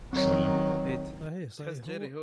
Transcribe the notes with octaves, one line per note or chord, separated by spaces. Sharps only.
D#3 F#3 C4 C#5